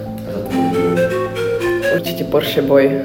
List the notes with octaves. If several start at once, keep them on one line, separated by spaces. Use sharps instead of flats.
C4
A4
C5
F#4
A#4
F4
C#5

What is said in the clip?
A za to ho obdivujem. Určite Porsche Boy